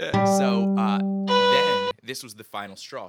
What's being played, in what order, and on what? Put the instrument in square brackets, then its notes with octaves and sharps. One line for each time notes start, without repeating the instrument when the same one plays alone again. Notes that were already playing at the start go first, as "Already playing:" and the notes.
[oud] G3
[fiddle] B4